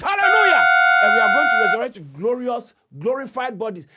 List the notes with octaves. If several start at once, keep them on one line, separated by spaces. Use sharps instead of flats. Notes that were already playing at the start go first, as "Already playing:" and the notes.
F5 F#5